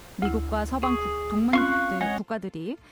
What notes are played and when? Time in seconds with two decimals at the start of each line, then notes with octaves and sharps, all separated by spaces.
0.22 D2 E4
0.83 G#4 C#6
1.53 C4 C#4 F4 F5 C#6 F#6
2.01 G#3 C#5 D#5 F#5 G#6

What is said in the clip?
미국과 서방 동맹들 국가들이